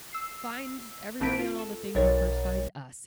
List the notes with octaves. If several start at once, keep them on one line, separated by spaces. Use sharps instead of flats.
E6 C7
A#1 E3 C4 A5 B6 D7
F4
A4
B1 F#3 A#4 C#5 A6